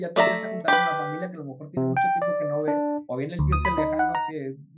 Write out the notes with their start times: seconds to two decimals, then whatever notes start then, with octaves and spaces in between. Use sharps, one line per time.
0.16 A3 D5 E5 A#5
0.68 G4 B4
1.77 C3
1.97 G5
2.22 D5
2.68 D4
3.39 D2
3.52 D#6
3.65 B5
3.78 D#4
3.99 F#5
4.15 A#5